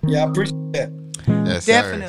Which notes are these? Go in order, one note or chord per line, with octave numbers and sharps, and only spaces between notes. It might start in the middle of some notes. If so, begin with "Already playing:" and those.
D#3 C4
A#2 E3 G#3 C#4